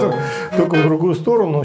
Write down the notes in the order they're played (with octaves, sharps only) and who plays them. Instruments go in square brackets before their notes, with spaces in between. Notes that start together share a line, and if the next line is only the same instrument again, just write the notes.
[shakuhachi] A#4 [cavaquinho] G#5
[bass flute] F#3 [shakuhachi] D#5
[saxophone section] D#4 [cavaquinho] F4 F#4 [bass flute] G#4 [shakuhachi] B4